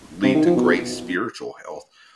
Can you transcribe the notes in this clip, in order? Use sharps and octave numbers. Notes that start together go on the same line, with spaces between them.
C3
D#3
F3
B2